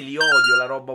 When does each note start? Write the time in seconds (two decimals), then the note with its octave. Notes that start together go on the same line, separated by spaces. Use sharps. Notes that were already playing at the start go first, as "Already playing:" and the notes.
0.21 G6
0.32 F6
0.44 F6